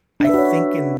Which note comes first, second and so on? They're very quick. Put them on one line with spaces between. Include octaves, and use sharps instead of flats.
D4 E5 B4 F#4 C#5